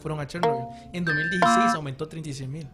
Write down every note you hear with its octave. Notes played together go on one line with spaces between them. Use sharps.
A#3
G6 A6
A#3 F4 B5 E6